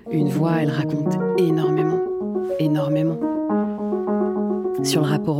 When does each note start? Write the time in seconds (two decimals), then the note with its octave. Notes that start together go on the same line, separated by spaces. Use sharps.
0.06 A#3
0.20 F#3
0.35 D#3
0.49 A#3
0.63 D#3
0.78 D#3
0.92 D#3
1.06 F#3
1.20 A#4
1.35 F#4
1.50 F#4
1.63 F#4
1.78 F#4
1.92 F#4
2.06 F#4
2.20 G#3
2.35 F#4
2.49 C#5
2.64 D#4
2.77 C#5
2.92 C#5
3.07 A#3
3.21 D#4
3.35 D#4
3.49 G#3
3.63 G#3
3.78 G#3
3.92 F#4
4.07 G#3
4.20 F#4
4.36 G#3
4.50 F#4
4.64 F#4
4.78 C#3
4.93 F#4
5.07 G#3